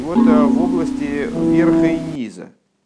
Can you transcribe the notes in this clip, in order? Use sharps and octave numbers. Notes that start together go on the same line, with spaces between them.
A#3 C4 D4
E3 F#3 E4